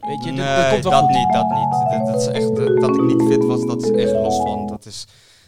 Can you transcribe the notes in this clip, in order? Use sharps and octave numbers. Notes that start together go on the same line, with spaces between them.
A3 G#5
C#3
F#2
C#3
A3 F#5
F#5
F#3
G#5
F#5
A3 E5
G#5
C#3 A5
G#5
B2 F#5
E5
A3
C#5
B2 B4
A3 A4
B2 G#4
F#4
A3
C#4
B2 E4
E4
A3
G#4
B3
B3
G#3 A4
B4
E2 C#5
E5
B3 F#5
G#5
G#3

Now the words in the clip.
Weet je, nee, dat, dat komt wel dat goed. niet, dat niet. Dat, dat is echt, eh, dat ik niet fit was, dat is echt los van. Dat is,